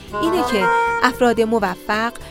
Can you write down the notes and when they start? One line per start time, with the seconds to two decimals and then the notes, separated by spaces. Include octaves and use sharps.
0.13 G#3
0.25 A3
0.36 B3
0.48 C5
0.60 A#4